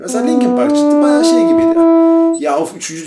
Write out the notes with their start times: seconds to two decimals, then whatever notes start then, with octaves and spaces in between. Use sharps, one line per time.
0.10 B3
0.65 D4
1.20 E4
1.76 E4